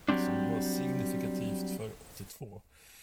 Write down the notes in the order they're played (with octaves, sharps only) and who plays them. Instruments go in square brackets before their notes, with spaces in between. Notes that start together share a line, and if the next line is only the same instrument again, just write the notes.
[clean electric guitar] F#3 G3 A3 C4 D4